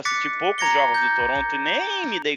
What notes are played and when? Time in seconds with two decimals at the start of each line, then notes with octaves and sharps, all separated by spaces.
0.05 D6 F#6 A6 B6 C#7
0.58 A#5 G#6 A#6 C#7 G7
0.94 G6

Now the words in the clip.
assisti poucos jogos do Toronto e nem me dei